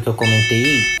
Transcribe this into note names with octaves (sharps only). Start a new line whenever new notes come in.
A6 C#7 E7 G7
A6 C#7 E7 G7